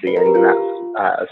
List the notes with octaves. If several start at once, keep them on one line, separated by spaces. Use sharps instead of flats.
B4
A#4
G4
F4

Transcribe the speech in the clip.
the end, and that's uh,